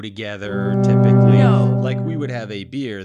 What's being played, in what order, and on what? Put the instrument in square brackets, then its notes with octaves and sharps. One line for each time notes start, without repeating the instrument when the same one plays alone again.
[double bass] B2 G3